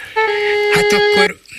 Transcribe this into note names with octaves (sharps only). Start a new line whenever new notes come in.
A4
G#4